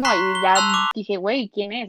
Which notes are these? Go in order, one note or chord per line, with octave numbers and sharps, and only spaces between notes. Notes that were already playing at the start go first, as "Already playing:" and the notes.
A#5 C6 C#6 F#6 B6 C7
G7
A5 C6 E6 F#6 F7
D6 F7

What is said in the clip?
No, y ya dije, güey, ¿quién es?